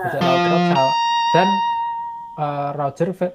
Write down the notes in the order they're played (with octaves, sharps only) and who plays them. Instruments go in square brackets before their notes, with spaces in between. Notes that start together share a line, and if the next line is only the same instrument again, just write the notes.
[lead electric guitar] F3
A#5